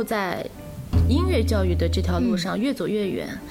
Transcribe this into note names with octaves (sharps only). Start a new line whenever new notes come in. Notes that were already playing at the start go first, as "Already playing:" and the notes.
E2 C#4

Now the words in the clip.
在音乐教育的这条路上越走越远。